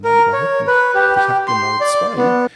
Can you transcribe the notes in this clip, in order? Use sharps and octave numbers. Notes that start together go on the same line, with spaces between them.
A#4
C#5
B4
G4
G4
C6
D5
B3